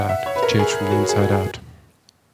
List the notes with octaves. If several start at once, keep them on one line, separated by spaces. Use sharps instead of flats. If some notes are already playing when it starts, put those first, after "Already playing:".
Already playing: F#5
E5
C#5
B4
A#4
G#4
F#4
G#4
F#4
G#4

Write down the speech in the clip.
out, the church from the inside out.